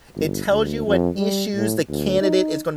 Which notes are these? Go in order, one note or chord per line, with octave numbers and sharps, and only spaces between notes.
G1
D2
F2
G3
A2
D2
D#4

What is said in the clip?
It tells you what issues the candidate is going